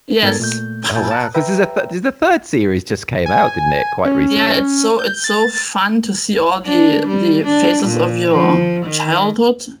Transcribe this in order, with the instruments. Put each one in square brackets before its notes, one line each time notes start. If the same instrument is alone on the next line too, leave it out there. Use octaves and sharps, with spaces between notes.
[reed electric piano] G#2 B3 A4 A#4 G#6 A6
A#2 A3 G6
A#2 E4 G#5 A5 G6
A5 A#5 F#6
B4 E5 G5 A#5
[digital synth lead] G#5
C#4
G6
A6
[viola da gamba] D4
G3
D4
A#2
F3
D#3